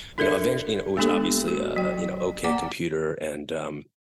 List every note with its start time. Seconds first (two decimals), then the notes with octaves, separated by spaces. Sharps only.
0.18 D4 A4 A#4 D5 E5
0.97 G#3 A#3 B3 D4 G4 A4
1.48 F#4
1.76 F#3 G5
2.44 A#3 D5 F#5 A#5 D6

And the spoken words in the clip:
you know, eventually, you know, which obviously, uh, you know, OK Computer and um,